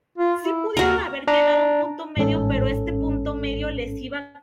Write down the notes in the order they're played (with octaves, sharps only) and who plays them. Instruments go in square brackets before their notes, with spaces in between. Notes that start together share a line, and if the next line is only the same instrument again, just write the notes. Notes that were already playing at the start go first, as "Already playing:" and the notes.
[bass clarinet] F4
E4
[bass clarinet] D#2 [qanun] F#4 A#4
[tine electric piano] D4 A#5
[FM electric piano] A1 G#2 C#4 A4